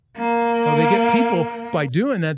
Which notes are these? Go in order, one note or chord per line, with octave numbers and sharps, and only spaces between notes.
A#3